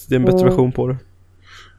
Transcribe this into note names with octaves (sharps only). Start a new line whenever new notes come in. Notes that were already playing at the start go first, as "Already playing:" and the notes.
F#3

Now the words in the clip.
Det är en bättre version på det.